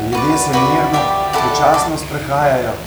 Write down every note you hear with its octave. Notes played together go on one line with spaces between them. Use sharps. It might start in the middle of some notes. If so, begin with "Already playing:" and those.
Already playing: F#5
F#4 B4 D5
F#4 B4 D5 E5
G4 D5 E5
E4 A4 D5 F#5
A4 D5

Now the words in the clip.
Ljudje se mirno, počasno sprehajajo.